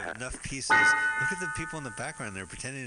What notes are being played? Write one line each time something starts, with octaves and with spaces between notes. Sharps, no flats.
A5 D#6 F#6 A#6 C7